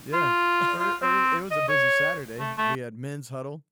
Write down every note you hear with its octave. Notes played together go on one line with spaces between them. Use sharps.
F4
F4
C4
D#5
C#5
A3
A3